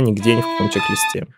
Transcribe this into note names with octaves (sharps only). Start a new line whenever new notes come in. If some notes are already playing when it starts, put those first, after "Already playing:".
E4
A5 D#6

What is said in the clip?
нигде, ни в каком чек-листе.